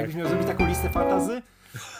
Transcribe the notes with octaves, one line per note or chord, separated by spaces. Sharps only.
F#2 C3 E4
E1 D#2 G5 D7
F2 B3 C#4 E4